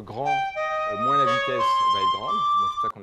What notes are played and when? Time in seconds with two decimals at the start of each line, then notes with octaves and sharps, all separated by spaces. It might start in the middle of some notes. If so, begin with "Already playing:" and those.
0.25 G5
0.55 D#5
1.00 D#6
1.26 C#5
1.59 C6
2.27 D6